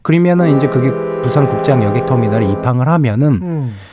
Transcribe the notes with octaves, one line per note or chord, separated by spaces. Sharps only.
E3 G#3 C4 G4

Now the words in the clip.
그러면은 이제 그게 부산 국제항 여객 터미널에 입항을 하면은 음.